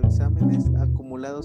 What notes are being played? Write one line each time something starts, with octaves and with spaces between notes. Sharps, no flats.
E2 A2
B2 G3 C4 C#4
D#2 B2